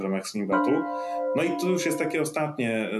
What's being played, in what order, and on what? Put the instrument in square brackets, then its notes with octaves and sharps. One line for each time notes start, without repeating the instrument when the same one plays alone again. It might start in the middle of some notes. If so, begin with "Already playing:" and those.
[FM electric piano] D4 C5 F5 B5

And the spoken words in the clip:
ramach Slimbatu. No i tu już jest takie ostatnie